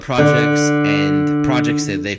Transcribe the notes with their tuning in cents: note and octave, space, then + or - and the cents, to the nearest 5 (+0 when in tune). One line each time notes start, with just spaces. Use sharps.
D3 +10